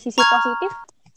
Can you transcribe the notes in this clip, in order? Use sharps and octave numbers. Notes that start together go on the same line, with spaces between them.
A#5 C#6 F6 G#6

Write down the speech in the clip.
sisi positif,